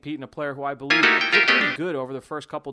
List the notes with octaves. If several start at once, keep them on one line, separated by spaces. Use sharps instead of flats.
A#3 E4 F4 G#5
A3 A#3 D#4 E4 F#4 G4
G5
F4 G4 A#4 E5
A3 B3 C#4 G4 G#4 D#5
D4